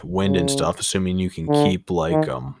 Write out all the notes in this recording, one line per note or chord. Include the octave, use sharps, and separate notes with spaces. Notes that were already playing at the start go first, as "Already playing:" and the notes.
C#3
D3
D#3